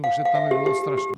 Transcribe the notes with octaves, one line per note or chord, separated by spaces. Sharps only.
F5
F5
E5
G4
G4
G4